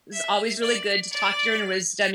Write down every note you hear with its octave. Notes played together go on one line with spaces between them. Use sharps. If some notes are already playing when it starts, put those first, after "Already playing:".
E5
D5
D5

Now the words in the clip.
It's always really good to talk to your inner wisdom.